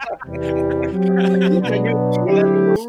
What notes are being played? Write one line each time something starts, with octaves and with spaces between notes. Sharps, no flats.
E2 C3 E3 G3
F#3 C4 G4
B2 F#3 B3 D4
D3 F#3 C4 E4 G4